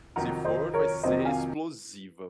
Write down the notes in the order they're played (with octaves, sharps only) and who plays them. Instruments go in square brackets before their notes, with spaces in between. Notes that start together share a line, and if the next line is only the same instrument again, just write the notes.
[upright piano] F2 C3 D#3 F#3 [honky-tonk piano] F#5 A#5
[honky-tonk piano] C5 D#5
A#4 C#5
[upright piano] F2 C3 D#3 F#3 [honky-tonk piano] C5 D#5
[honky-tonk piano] F5 G#5